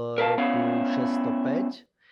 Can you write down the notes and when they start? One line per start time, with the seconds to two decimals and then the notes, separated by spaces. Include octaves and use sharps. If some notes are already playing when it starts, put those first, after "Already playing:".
0.18 A#4 B4 F5 A5
0.38 B3 C#4 E4 C#5 F5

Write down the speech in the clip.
roku 605